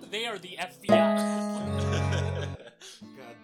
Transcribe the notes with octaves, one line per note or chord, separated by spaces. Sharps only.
G#3 E5
F#2 C#3